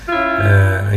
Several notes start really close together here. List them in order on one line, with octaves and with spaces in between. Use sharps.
F4 E4 C#4